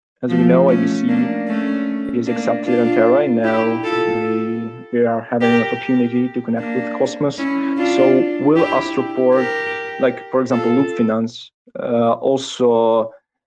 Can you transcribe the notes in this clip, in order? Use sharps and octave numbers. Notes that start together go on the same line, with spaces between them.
F3 A3
A3 C#4
A#3 D4
A3 C#4
A#3 D4
D4 F4
E4 G4
F4 A4
G4 A#4
A#3 D4
C#4 E4
D4 F4
E4 G4
G4 A#4
F4 A4